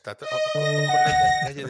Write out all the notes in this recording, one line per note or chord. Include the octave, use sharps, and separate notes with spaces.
D#5
D3 A#6
F#5